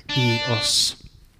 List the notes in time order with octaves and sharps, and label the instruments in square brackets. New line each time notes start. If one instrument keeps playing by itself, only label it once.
[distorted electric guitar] D4